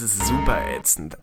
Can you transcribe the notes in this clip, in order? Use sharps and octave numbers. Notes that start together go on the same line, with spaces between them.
C2 F#2 G#3 A3 A#4 C7